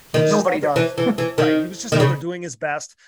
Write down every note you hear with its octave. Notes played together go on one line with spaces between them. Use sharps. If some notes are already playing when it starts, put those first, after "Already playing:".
D#3
E3
E3
E3
D#3
D#3
C#3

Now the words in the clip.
He was nobody does. right. He was just out there doing his best.